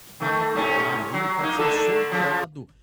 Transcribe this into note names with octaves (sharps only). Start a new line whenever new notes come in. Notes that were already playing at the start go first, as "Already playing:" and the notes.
D#3 A3
G#2 C3 C#4
F#3
A#3 D#4
D3 A3 A4
C#3 F3